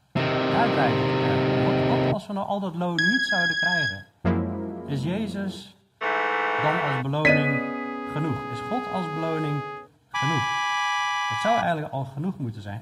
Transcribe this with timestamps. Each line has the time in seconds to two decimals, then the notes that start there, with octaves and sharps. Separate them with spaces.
0.16 C3 D#3
2.99 G#6
4.24 F#2 F3 F#3 G#3 A#3 E4
6.01 G#2 E3 A3
7.25 B3 C#4 G#4 D5 D#5 B6 D#7
10.14 G#5 B5 D6